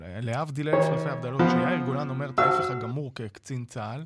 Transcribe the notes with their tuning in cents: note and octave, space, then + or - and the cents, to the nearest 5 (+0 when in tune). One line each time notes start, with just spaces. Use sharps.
D#3 +45 C#5 -10
F3 +0 B3 +0 F4 +0
F#4 +0 F5 -40 E6 +0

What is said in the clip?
להבדיל אלף אלפי הבדלות, שיאיר גולן אומר את ההפך הגמור כקצין צה"ל.